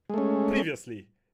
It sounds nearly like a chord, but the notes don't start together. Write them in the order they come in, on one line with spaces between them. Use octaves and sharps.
G#3 A3 C#4